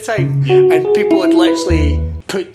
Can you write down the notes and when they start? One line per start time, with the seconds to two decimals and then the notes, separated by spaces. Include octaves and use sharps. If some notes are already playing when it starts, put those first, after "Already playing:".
0.18 C#3
0.49 F#4
0.85 G#4
1.11 E4
1.47 B4
1.70 D#2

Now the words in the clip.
the time, Yeah. and people had literally put